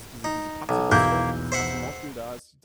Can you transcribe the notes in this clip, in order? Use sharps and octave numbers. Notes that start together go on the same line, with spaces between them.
D#4
B1
B1 E2 A#3 E4 G6
C5 E5 F#5